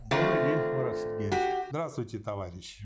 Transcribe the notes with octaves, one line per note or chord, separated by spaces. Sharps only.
D3 D#3 A3 C4 F4
F#4 G4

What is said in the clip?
Добрый день, Марат Сергеевич. Здравствуйте, товарищи.